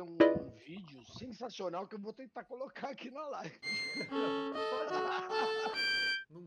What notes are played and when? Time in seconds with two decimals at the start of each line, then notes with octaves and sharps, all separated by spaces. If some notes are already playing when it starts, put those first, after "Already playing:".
0.20 E4 F4 G#4 B4 D5 D#5
3.64 C7
4.10 C#4 A4
4.53 A4 D#5
4.90 F#4
5.31 A4 A5
5.75 G6 D7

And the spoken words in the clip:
um vídeo sensacional que eu vou tentar colocar aqui na live. Por favor. Não